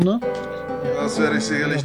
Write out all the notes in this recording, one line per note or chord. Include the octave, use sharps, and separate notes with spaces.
F2 D3 G3 B3
C4
B3
A3
A#3
A#2 F3 A3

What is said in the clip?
ne? Ja. das werde ich sicherlich